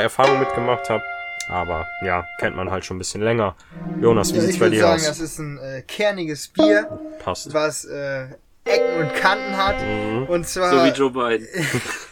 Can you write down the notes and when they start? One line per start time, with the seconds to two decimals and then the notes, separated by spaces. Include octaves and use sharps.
0.24 G4 C#5 F5
3.69 E3 F#3 D#4 F4
6.59 D#4 D#5
8.66 C4 A#4 B4 D5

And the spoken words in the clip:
Erfahrungen mitgemacht habe. Aber ja, kennt man halt schon ein bisschen länger. Jonas, wie Ja, sieht's ich bei würde dir sagen, aus? das ist ein äh, kerniges Bier, Passt. was äh, Ecken und Kanten hat. Mhm. Und zwar. So wie Joe Biden.